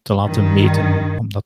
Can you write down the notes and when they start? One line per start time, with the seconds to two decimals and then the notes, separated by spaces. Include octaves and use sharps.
0.24 G2 D#3